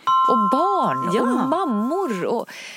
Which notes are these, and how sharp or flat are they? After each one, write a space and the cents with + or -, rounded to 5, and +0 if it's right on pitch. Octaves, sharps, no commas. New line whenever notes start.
C6 +0 E6 +30